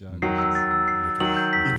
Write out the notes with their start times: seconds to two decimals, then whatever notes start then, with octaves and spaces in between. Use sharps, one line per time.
0.22 D#3 F#3 C7
0.38 E6
0.55 A6
0.71 E6
0.88 C7
1.04 E6
1.20 D#3 F#3 F#7
1.37 G6
1.53 B6